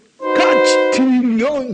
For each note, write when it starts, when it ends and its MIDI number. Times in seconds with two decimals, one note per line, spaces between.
0.22 1.04 63
0.22 1.04 66
0.22 1.04 71
0.22 1.04 72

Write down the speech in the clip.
kaç trilyon